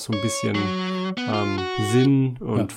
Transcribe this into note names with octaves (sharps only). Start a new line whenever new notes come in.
C#5
F#3
B3
F4
F#4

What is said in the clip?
so ein bisschen ähm, Sinn und ja.